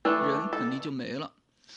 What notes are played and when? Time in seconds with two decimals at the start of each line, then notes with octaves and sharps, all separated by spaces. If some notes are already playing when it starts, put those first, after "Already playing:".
0.05 E3 A3 D4 A4
0.53 A4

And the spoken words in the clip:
人肯定就没了。